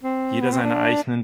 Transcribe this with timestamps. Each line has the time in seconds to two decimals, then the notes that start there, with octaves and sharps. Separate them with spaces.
0.03 C4
0.41 B3
0.52 C4
0.63 D4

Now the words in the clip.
jeder seine eigenen